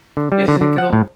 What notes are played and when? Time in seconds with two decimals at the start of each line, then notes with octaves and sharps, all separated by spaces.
0.17 D3
0.32 G3
0.48 D3
0.61 D3
0.78 F#5
0.93 A2